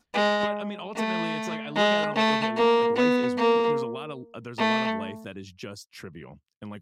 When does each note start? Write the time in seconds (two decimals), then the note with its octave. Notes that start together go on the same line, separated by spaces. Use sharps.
0.14 G#3
0.95 A3
1.75 G#3
2.15 A3
2.57 A#3
2.96 B3
3.37 A#3
4.58 A3